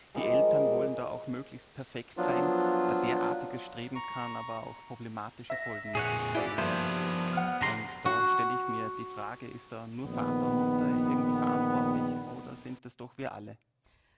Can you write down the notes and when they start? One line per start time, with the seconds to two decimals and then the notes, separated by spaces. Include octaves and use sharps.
0.15 D#3 F3 G3 G#3
2.17 F3 F#3 B3 D4 F4
3.95 A#5 C#6
5.50 E5 A#6
5.95 F2 A#2 G#4 C#5 F#5
6.35 E4 F#4 G4 D5
6.58 G2 F3 A#3 B3 C5 E5
7.33 F#5 F6
7.62 D3 G3 A3 A#5 C6
8.06 F#4
10.05 A#1 D#3 B3